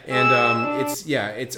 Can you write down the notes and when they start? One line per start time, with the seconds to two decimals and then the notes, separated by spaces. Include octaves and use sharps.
0.13 G#3 E6
0.63 D4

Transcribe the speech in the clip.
and um, it's yeah, it's.